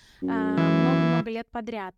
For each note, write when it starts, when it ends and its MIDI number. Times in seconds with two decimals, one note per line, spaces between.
0.22 1.10 42
0.57 1.20 52